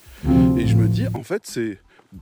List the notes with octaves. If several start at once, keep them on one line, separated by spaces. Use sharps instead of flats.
D2 C3 F3 C4
A1 A2 F3